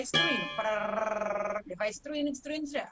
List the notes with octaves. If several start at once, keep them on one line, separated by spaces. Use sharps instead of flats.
D5 G#5 C6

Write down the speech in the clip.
destruindo. Ele vai destruindo, destruindo, destruindo.